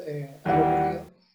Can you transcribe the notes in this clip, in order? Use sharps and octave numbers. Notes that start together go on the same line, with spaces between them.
D#2 E3 G3 F#5